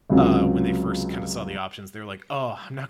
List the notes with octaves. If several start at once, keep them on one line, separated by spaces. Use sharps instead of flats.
C#2 C3 F#3 C#4 F4